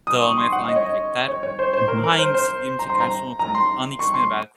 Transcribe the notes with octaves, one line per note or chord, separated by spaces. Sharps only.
D#6
C#6
C6
F#5
D#5
C#5
D#5
C#5
C#5
C5
C5
A#4
A#4
C5
C5
A#5
C6
A#5
A#5
C6
C#6
C6